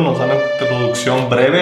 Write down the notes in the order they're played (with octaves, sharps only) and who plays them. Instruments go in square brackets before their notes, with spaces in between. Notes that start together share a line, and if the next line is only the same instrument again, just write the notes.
[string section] D5